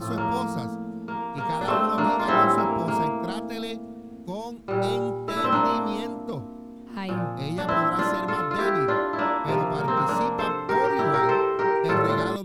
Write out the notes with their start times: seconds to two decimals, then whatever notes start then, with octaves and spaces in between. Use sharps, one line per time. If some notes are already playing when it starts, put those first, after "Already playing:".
Already playing: A2 F3 C4
0.18 A#3
1.08 A#3
1.38 A#3
1.61 D4
1.68 A3 C4
1.98 A#3 D4
2.19 F4
2.28 A2 E3 G3 C4 E4
2.58 A#3
2.88 A#3
4.68 A#2 G3
5.28 E4
5.36 D4
5.44 C4
5.52 A#3 D4
7.09 A#2 F3
7.58 D4
7.68 C4 E4
7.98 D4 F4
8.28 F4 A4
8.51 F4
8.58 E4 G4
8.88 D4 F4
9.13 E4
9.19 A#3 D4
9.48 C3 F3 A#3
9.79 A#3
9.88 C4
9.97 A#3
10.08 A#3 D4
10.39 A4 C5
10.69 G4 A#4
10.84 G4 A#4
10.99 E4 G4
11.14 G4 A#4
11.29 A4 C5
11.59 G4 A#4
11.89 A2 G3 F4 A4
12.09 D4 F4